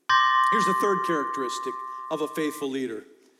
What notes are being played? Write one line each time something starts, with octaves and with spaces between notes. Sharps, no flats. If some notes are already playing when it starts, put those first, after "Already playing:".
C6 D6 G6 A6 A#6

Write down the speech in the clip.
Here's the third characteristic of a faithful leader